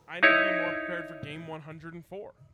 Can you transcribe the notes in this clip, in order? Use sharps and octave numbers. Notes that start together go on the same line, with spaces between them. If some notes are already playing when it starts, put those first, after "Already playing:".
D#4 E4 C#5